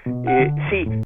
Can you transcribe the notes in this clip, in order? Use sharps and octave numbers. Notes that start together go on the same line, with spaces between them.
B2
F#5
D3
E2
A2